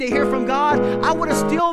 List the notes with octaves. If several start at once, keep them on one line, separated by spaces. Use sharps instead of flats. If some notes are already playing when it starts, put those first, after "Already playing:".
G#3 B3 F4 G#4
A#2 G#3 B3
D#3 G#3 D#4 A#4 C#5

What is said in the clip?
to hear from God, I would have still